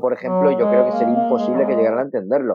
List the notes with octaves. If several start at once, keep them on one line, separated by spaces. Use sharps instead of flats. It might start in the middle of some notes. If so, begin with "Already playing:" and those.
F#3
G#3
A#3
A#3
G#3
F#3
G#3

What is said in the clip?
por ejemplo, y yo creo que sería imposible que llegaran a entenderlo.